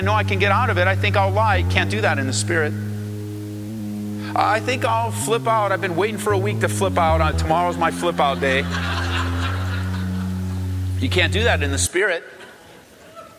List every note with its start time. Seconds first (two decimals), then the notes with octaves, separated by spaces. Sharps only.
0.02 G2
1.54 F2
1.67 F#2
1.78 G2
1.91 G#2
3.69 A2
3.79 G#2
5.22 C#3
5.33 C3
5.45 B2
5.57 A#2
5.68 A2
5.92 G#2
6.12 A2
6.16 G#2
6.30 G#2
6.39 A2
6.62 G#2
6.86 F#2
7.09 E2
7.33 E2
7.50 E2
7.57 F2
9.46 F#2
11.34 F2